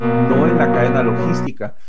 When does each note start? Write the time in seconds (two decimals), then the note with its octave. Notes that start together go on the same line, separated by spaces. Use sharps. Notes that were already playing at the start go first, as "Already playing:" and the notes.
Already playing: B2 A#3
0.29 F#3 B3
0.74 B2
1.19 F#3 B3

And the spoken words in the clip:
no en la cadena logística.